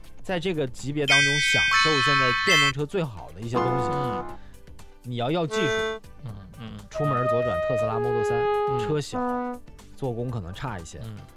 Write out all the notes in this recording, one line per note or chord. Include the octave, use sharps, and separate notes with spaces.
G6 B6 C#7 D#7 G7
C#6 E6 A6 C#7
B6 C7 E7 G7
B1 B3 F4 C6
A3
D#5
G#4
B3